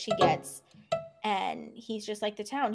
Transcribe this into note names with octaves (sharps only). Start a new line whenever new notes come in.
E5
C#3 F3 C4 C#5
E5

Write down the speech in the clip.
she gets. And he's just like the town.